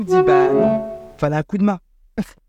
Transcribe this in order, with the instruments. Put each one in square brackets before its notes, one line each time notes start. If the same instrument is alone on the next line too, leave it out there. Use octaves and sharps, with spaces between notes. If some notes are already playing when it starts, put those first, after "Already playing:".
[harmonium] F#4
F#4
C#3
A3